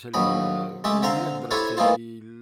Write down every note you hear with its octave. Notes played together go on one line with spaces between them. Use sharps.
A#1 D#2 F#3 D#5 B5
G#3 A3 G4 E5
D3 C4 E5 F5 A#5 C6
E4 G4 A4 C5 C#5
A#2 E3 A3 D#4 F4 C5